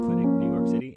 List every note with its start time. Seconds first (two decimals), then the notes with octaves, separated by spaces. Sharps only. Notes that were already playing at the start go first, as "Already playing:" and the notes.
Already playing: A#3 F4
0.08 F3
0.24 C#4
0.41 F4
0.57 A#3